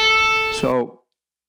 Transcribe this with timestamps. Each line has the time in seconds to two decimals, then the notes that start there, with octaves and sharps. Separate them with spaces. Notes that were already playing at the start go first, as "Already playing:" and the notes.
Already playing: A4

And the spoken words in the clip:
So,